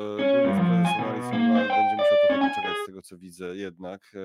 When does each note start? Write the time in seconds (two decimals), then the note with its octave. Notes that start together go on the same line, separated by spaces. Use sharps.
0.19 C#4
0.44 G2
0.57 F3
0.85 G#5
0.99 B2
1.33 A#3
1.55 C5
1.70 G5
1.99 D5
2.30 C#4
2.41 G#5
2.65 G#4